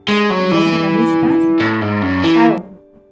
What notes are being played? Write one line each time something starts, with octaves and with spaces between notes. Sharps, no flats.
G#3
F#3
E3
A2
G#2
F#2
E3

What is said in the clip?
Y entonces en las listas, claro,